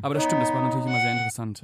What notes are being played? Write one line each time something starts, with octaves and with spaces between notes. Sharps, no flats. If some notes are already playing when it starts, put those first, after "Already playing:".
B3 D#4 C#5 D#5
F#5